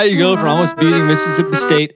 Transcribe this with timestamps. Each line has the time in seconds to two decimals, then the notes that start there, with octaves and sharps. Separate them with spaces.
0.13 C#4
0.24 B3
0.34 G#3 E4
0.44 A#3 G4
0.54 B3 E4
0.77 E4 A#4
0.84 D#4
0.88 C#4 G#4
0.98 D#4 G4
1.09 G4
1.53 C#4
1.61 B3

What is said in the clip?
you go from almost beating Mississippi State,